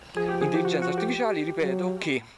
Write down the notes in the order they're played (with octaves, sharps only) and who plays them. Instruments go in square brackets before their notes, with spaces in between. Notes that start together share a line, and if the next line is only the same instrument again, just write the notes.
[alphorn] F3 [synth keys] G#4
[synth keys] G4
G#4
G4
F#4
F#4
G4
[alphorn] F#3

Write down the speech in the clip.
intelligenze artificiali, ripeto, che